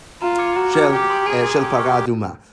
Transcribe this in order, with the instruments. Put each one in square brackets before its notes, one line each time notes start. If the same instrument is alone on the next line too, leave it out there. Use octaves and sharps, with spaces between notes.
[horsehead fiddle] F4 [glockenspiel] A#5
[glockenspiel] D6 F6 G#6 C#7
[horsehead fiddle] F#4 [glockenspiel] A#5
[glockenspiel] D6 F6 G#6 C#7
[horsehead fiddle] G4 [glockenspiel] G#5
[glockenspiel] C6 D#6 G#6
[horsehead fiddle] G#4 [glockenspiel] G#5
[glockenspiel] C6 D#6 G#6
[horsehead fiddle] G4 [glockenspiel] G#5
[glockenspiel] C#6 F6